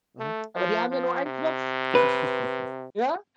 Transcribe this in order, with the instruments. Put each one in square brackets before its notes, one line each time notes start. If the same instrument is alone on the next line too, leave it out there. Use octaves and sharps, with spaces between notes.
[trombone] A3
F3
F3
C3
[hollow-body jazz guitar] B4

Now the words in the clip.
Mhm. Aber die haben ja nur einen Knopf. Ja,